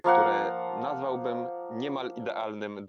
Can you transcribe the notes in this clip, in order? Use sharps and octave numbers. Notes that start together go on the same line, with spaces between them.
F3 A#3 F5 F#5